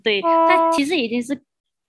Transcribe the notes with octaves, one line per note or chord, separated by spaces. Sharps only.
E4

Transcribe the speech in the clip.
对，它其实已经是